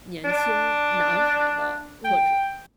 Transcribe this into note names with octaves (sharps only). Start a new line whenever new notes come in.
D4
G5